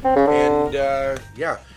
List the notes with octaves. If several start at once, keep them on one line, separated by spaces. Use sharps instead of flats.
C4
C#3
D3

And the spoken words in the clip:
And uh, yeah,